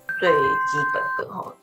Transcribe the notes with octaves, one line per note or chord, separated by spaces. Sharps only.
G6
C6
C7
C7
G6
G6